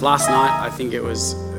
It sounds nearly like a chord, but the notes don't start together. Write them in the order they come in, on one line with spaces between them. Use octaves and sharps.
E5 D#5 G#5 D#6 A#5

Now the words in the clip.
Last night, I think it was